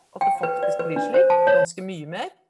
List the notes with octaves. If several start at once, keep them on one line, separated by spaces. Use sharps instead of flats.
G5
B4
D5
B4
D4
C5
A5
C#5